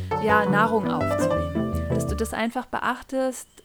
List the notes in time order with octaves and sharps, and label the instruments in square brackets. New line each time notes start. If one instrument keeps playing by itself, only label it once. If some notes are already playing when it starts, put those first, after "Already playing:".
Already playing: [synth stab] F#2
[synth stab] D3 F#3 [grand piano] A4
[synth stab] F#2 [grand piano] B4
[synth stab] D3 F#3
G2
E3 B3 D4
[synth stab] G2 [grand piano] E5
[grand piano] D5
[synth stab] E3 B3 D4 [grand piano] C5
[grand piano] D5
[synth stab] E2
C3 E3 A3 E4
E2
C3 E3 A3 E4
D2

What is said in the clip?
ja Nahrung aufzunehmen. Dass du das einfach beachtest